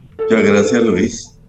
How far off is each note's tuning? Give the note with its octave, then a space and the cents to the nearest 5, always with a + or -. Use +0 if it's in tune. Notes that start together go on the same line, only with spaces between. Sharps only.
A4 +0